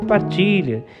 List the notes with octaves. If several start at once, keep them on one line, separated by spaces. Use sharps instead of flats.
A3
F#4
D#3